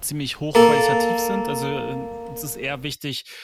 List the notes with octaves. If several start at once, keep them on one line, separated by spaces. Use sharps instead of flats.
A#3 A4